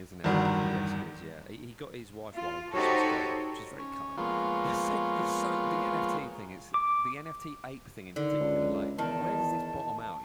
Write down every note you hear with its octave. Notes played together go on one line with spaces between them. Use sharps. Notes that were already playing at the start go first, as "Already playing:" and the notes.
E2 G2 D3 D#3 F#3
F4
D#4 F#4 G4 A4 C5 C#5
C#4
F3 G#3 A#3 B3 F4 C#5
D6
D3 D#3
C#2
E2 D#3 A5